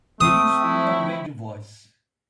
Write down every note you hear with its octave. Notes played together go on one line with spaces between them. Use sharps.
A3 C4 D#6
F3 E4